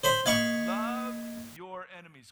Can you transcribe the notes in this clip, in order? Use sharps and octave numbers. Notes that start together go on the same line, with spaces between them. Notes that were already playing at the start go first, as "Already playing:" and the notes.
C5 B5 C6
A#3 D#5 F5 B5 C#6 G#6